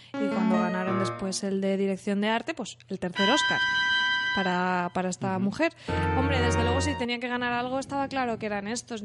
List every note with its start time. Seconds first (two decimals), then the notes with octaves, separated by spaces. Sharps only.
0.14 C#4
0.31 A3
0.54 D#5
0.87 A#2
3.16 B5 G6
5.88 F2 D#3 F3 C4 A4
6.34 F#3 A#5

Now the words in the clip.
Y cuando ganaron después el de dirección de arte, pues el tercer Oscar. Para, para esta mujer. Hombre, desde luego, si tenía que ganar algo, estaba claro que eran estos.